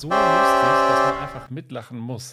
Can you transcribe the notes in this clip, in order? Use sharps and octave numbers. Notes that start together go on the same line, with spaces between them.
C#4 G4 C5 D5 E5 G5